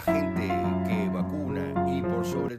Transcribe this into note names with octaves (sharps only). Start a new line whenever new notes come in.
F#2 E4 E5
F#2
F4 F5
F#2
F#2
F#2
C#3
F#2 F4 F5
F3
C#3